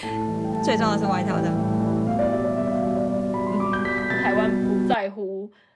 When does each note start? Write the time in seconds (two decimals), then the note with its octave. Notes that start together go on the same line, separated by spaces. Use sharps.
0.03 A2 A5
0.27 E3 G3
0.44 G5
0.53 A2 A5
0.79 E3 G3
1.04 A2 G5
1.30 E3 G3
1.55 A2
1.81 E3 G3
2.06 B2 F5
2.19 D5
2.32 G3 E5
2.44 D5
2.57 B2 E5
2.70 F5
2.83 G3 E5
2.97 D5
3.09 B2 D5
3.34 G3 B5
3.47 C6
3.60 B2 D6
3.73 G6
3.85 G3 B6
3.98 B6
4.10 B2 A6
4.36 G3
4.62 B2